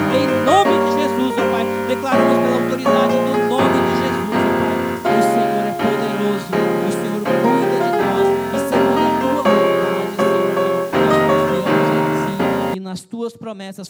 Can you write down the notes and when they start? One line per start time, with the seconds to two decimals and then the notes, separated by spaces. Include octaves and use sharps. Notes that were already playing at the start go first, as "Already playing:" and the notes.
Already playing: G#1 G2 D#3
0.10 C5
0.28 C5
0.47 D#5
0.65 G2 G3 A#3 C#5
1.30 A#4
1.38 G2 G3 A#3 C5
2.12 A#1 A#2 F3 G#3 C#5
2.85 A#1 A#2 F3 G#3 C#5
3.09 C5
3.34 G#4
3.58 G1 F2 C3 F3 A#3
4.32 G1 F2 C3 F3 A#3
5.05 D#2 C#3 G#3 F4
5.79 D#2 C#3 G#3
6.52 D#2 C#3 F3 G#3
7.25 D#2 C#3 F3 G#3 C5
7.44 A#4
7.62 G4
7.80 F4
7.93 G#4
7.98 F2 C3 G3 A#3 G4
8.17 G4
8.54 C#4
8.72 F2 C3 G3 A#3 C#4
8.96 D#4
9.21 C5
9.45 C#2 C3 F3 G#3 C#5
10.19 C#2 C3 F3 G#3 C#5
10.56 C#5
10.93 F1 F2 C3 D#3 A#3 C5
11.10 D#5
11.29 C#5
11.48 C5
11.66 F1 F2 C3 D#3 A#3 C#5
12.39 F2 C#3 G3 A#3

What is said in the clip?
Em nome de Jesus, ó Pai. Declaramos pela autoridade do nome de Jesus, ó Pai, que o Senhor é poderoso e o Senhor cuida de nós. E segundo a tua vontade, Senhor amado, nós confiamos em Ti e nas tuas promessas